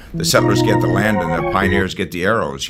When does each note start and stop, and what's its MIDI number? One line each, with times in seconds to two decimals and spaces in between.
0.14 0.30 52
0.38 1.01 47
0.38 1.01 63
0.38 1.01 65
0.38 1.01 82
1.04 1.36 72
1.04 1.36 78
1.04 1.36 82
1.37 1.56 65
1.37 1.56 73
1.37 1.56 79
1.37 1.56 80
1.37 1.56 85
1.62 1.81 41
1.62 1.81 55
1.62 1.81 65
1.62 1.81 68
1.62 1.81 83
1.62 1.81 94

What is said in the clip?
the settlers get the land and the pioneers get the arrows.